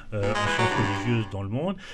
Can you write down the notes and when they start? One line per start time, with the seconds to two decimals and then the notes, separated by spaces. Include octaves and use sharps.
0.22 A#2
0.34 G#3
0.46 E3
0.58 F#3
0.70 G2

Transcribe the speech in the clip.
euh, en sciences religieuses dans le monde,